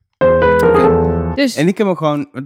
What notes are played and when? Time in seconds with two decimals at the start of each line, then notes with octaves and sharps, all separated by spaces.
0.21 E2 C5
0.42 G#3 B4
0.62 F3 A#4
0.74 G#4
0.84 E2 A4
1.05 F3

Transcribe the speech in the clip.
Oké. Dus En ik heb ook gewoon,